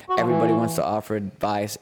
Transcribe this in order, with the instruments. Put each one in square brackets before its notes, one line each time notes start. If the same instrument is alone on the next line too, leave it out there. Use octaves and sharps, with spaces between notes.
[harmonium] F#4
F3
E3